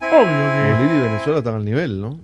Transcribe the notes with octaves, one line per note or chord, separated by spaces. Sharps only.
C4 E4 G#5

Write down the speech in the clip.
Obvio que Bolivia y Venezuela están al nivel, ¿no?